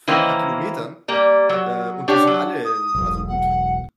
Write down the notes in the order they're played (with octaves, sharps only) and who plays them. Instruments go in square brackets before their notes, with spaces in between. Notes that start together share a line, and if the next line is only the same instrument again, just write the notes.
[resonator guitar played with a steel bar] D#3 E3 A#3 C#4 C5
G3 A#3
F#3
D4 G4 C#5
F#3
[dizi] D#6
[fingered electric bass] E1 B1
[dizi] F#5